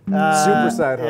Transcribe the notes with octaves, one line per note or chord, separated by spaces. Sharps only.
G3
A#3